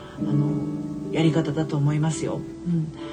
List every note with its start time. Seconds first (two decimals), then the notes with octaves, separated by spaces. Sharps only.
0.18 D#3 F#3 G#3 D4 D#4
1.05 G4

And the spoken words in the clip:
あのやり方だと思いますよ。うん